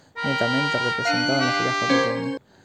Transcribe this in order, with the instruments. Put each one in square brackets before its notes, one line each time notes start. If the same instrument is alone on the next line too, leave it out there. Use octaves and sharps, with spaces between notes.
[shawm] A#4 [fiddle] G5 B5
[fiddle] D4 F#6 [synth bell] F5 C7 D#7
[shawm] G4
[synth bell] C#4 C5 [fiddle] A#4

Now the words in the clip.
netamente representado en la jirafa pequeña